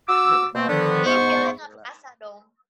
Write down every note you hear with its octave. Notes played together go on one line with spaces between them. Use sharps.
F#4 D6 E6
B2 A3 A#3 C4
D3 D#3 F3 B3
G#2 B3 C5 C#6